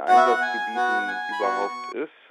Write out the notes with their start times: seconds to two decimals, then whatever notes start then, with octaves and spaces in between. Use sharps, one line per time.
0.08 B3 F#4 F#5
0.17 E5
0.26 F#5
0.41 G#5
0.75 B3 F#4 F#5
1.08 G#5
1.32 B5
1.41 B3 F#4 C#6